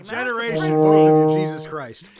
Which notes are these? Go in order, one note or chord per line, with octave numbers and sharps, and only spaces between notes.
D#3